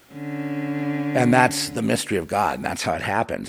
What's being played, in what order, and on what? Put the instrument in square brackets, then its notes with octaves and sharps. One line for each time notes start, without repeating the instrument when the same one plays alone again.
[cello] D3 C#4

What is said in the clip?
And that's the mystery of God, and that's how it happens.